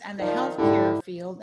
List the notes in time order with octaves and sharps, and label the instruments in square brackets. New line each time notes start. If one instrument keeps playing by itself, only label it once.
[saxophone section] D#3 [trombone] F3 [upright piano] D5
[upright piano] G#2 E4 [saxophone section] D3 [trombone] G4